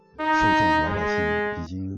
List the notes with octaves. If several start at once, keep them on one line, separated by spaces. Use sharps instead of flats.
D#4
G#3